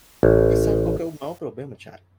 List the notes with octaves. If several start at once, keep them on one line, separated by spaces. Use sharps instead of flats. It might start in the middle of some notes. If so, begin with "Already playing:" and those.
A1